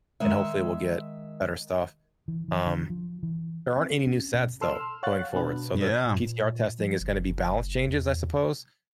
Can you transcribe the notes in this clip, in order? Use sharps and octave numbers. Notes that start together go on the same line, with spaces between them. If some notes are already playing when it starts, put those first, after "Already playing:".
D#3 G#3 E5
E3
E3
D3
F3
E3
C4
C#4
B2
A4 C6 E6 F6
C#5 F5 F#5 F#6 A6
B2 D4 B4
A#2
F3
F#1
E2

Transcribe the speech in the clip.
and hopefully we'll get better stuff um there aren't any new sets though going forward so the Yeah. ptr testing is going to be balance changes i suppose